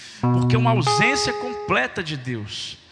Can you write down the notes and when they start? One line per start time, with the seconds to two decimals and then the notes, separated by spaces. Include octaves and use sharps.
0.23 B2
0.87 G#4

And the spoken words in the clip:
porque é uma ausência completa de Deus.